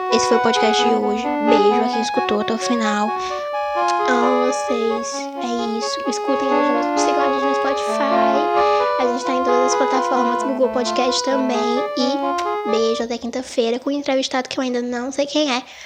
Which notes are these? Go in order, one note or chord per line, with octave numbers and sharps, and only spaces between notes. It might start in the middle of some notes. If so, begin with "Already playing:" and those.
Already playing: F#4
B4
F#5
G#4
B3
B3
D4
G#4
B3
G#5
F#4
F#4
C#5
G#5
F#4
D5
G#5
F4
G#4
D5
G#5
G#4
C#5
C#4
F4
G#4
C#5
G#4
C#5
D4
F4
G#4
C#5
G#4
D5
A3
F4
G#4
D5
B4
F4
F4
G#4
B4
F4
B4
A3
A3
F4
B4
A3
G#4
D5
C#4
F4
G#4
D5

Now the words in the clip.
Esse foi o podcast de hoje. Beijo a quem escutou até o final. Amo vocês. É isso. Escutem a gente no, sigam a gente no Spotify. A gente tá em todas as plataformas, Google Podcast também. E beijo até quinta-feira com um entrevistado que eu ainda não sei quem é.